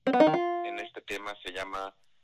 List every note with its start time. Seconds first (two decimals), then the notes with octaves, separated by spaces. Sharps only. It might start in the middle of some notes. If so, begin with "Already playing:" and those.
0.07 C4
0.13 B3
0.20 D#4
0.27 D#3
0.34 F4